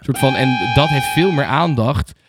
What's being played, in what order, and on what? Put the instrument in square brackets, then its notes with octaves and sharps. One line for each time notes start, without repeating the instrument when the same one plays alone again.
[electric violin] G5 G#5